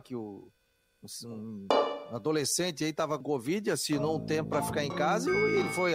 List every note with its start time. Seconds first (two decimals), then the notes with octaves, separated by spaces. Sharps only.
1.70 D5
3.93 A1 D#5
4.52 C#4 F5 A5
4.90 C#3 F3 C#5
5.27 A1 D#6 G6 C#7
5.57 G4 A4 G5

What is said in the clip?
que o um adolescente aí estava com Covid, assinou um tempo para ficar em casa e ele foi